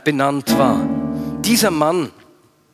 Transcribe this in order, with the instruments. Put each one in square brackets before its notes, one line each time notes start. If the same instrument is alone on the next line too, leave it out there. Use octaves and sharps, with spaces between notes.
[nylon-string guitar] D#2 D3 A3 A#3 C#4 E4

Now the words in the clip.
benannt war. Dieser Mann